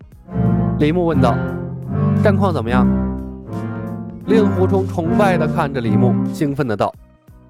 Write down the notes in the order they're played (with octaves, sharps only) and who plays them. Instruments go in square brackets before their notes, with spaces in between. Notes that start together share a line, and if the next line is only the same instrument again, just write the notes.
[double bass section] C2 A#2 F3 A3
E2 C3 F3
G2 D3 A3
C2 C3 G3
A2 F3 A#3
G2 F3 C4
D2 D3 F3 A#3
A#2 G3 C4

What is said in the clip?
李牧问道：“战况怎么样？”令狐冲崇拜地看着李牧，兴奋的道